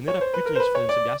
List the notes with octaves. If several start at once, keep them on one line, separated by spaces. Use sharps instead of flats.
C#5
C5
B4
A#4
C5
B4
C#5
D5